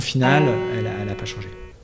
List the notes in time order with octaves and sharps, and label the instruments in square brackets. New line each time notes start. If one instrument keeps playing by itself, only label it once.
[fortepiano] F#3 [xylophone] C#5 G5 A#5